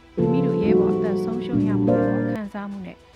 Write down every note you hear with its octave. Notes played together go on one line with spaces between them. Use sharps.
C#3 F3 A#3 F4 A4 B4
G3 A3 D#4 F#4
A#2 G3 A#3 D4
A#3 A#4 C5 D5 F5